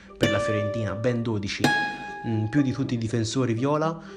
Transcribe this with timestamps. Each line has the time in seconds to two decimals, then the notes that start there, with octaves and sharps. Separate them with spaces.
0.23 D5
1.64 G#5